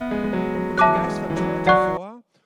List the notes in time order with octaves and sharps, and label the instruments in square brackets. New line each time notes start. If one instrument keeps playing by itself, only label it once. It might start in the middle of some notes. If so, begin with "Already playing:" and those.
Already playing: [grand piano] B3 [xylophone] B4 E5
[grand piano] G#3
G#3
F#3
F#3
[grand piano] F#3 [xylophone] E5 A5 D6 F#6
[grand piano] E3
F#3
G#3
E3
F#3
[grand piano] F#3 [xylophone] D5 F#5 C#6 F#6